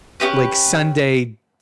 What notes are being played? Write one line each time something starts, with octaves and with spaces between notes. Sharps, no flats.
C#4 D#4 G4 B4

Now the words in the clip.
like Sunday